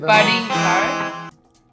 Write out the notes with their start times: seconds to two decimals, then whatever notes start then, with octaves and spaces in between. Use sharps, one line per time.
0.13 F#3 B3 F#4
0.50 E3 G#3 C4